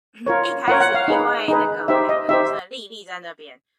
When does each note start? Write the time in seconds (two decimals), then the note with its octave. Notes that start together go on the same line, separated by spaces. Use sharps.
0.26 F4 A#4 C#5
0.68 F4 A#4 C#5 F#5
0.80 F#5
0.94 F5
1.08 D#4 G#4 B4
1.48 D#4 G#4 B4
1.88 D#4 G4 C5 E5
2.09 D#5
2.28 D#4 G4 C5 E5